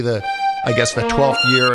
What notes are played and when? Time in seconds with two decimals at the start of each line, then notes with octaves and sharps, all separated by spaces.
0.21 G5
0.66 D#5
0.98 A#3
1.33 F6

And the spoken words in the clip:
the I guess the 12th year